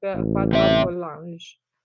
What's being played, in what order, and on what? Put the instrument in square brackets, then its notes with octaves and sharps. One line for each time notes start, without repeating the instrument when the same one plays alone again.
[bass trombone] A1
[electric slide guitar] C3 E5